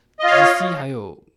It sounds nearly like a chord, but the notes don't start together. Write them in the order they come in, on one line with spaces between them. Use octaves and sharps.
D#5 F4 F5 C#5